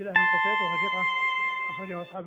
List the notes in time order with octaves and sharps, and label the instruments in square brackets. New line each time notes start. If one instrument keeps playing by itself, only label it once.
[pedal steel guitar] A5 [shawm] C6